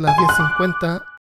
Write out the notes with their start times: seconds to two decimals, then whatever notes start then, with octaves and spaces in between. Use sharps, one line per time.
0.07 G#5
0.18 C6
0.29 F#6
0.40 D6